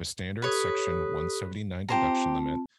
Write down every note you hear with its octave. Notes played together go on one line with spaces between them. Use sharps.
G4 A4 B4 C#5 D#6
C4 F4 G4 C5 A5 A#5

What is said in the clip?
a standard Section 179 deduction limit